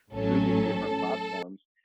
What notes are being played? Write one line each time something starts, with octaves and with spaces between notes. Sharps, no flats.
A1 A2 F#3 C#4 A4